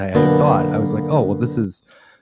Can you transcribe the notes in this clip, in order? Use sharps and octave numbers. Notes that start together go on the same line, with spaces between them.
F#2 B2 D3 A#3 B3 D4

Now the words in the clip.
I had a thought, I was like, oh, well, this is,